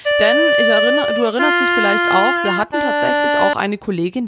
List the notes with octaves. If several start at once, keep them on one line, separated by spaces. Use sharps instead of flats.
D5
F4
D4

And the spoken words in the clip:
Denn ich erinnere, du du erinnerst dich vielleicht auch, wir hatten tatsächlich auch eine Kollegin,